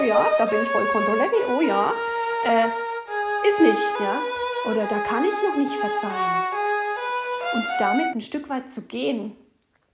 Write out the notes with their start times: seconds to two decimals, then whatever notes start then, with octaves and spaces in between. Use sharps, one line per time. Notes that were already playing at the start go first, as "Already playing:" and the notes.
Already playing: D#5
0.49 C#5
1.35 B4
1.64 A#4
1.93 A#4
3.08 G#4
3.53 G#4
3.95 B4
4.82 G#4
5.69 G#4
6.13 F#4
6.55 G#4
6.99 B4
7.43 F5
7.71 F#5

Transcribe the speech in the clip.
ja, da bin ich voll Kontrolle, oh ja, äh, ist nicht, ja, oder da kann ich noch nicht verzeihen. Und damit ein Stück weit zu gehen